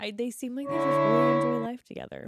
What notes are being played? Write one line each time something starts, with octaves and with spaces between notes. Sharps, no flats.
D3 E4 C#5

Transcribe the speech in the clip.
I they seem like they just really enjoy life together.